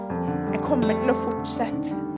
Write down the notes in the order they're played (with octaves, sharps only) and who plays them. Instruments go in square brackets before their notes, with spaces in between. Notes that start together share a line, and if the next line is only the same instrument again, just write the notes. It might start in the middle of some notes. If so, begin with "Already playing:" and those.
Already playing: [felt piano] G3 [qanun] A#3
[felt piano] F2
D3
G3
F2
[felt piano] G3 [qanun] A3
[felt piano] C4
C4
D3
D4
D#3
G3